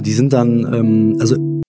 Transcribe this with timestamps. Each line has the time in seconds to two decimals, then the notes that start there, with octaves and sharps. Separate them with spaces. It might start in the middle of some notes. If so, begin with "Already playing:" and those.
Already playing: D3
0.38 B3
0.83 E4
1.28 D3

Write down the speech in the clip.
Die sind dann, ähm, also